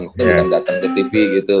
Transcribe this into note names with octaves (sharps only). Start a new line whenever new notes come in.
F#4
C#5
C4
B4